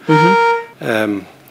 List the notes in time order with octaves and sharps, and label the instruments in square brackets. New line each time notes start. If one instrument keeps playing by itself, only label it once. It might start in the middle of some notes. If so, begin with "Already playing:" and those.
[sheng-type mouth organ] A#4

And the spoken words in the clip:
Mm -hmm.